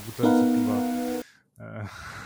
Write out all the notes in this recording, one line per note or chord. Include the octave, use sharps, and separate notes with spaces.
B3 D#4 A#4 B4 F5 F#5